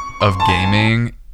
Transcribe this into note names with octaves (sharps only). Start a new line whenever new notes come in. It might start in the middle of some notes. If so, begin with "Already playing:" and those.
Already playing: C#6
C6
A5
G#5